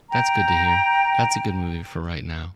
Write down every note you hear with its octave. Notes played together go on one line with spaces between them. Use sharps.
G5 A#5